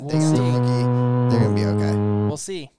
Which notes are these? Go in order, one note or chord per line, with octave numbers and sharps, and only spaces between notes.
D#3
B2
A#2
G#2